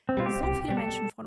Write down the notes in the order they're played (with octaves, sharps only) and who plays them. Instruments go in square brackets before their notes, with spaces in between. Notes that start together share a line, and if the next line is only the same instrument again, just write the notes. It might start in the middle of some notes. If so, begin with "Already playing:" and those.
[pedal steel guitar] C4
[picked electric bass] B2 G3 [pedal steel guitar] F4
[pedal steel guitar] G4
[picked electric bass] C2 [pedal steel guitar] G4
[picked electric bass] B2 G3
[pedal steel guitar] A4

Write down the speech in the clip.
so viele Menschen von